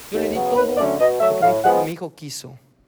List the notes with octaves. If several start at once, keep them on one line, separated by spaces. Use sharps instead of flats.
D#2
C#3 F#3 B3
D#2 B4
D3 F#3 A3 C#4 D5
B2 D#5
F#3 A3 E5
A2 F5
F3 G#3 B3 F#5